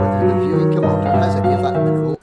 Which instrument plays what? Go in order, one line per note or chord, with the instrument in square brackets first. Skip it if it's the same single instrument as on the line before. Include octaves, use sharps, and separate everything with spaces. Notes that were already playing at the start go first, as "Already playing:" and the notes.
Already playing: [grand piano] G2 C#5
F#3
D#3
G2 D#5
F5
G2 E5
F#3 F5
D#3 E5